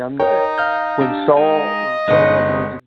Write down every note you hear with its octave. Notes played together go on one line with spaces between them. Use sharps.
D#4 A#4 C#5 G5
F5 F6 G6
D4 G4 E6
G#3 D#4 D#5 G5
G1 G#3 D#4 B4 F#5